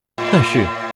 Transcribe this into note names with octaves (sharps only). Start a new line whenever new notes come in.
A2